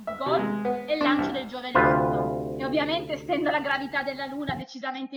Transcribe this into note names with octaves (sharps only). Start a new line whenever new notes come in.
E5
C3
G#3
B3
D4
C2
D2 C3 F4 B4 C5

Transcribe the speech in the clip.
il golf e il lancio del giovellotto. E ovviamente, essendo la gravità della Luna decisamente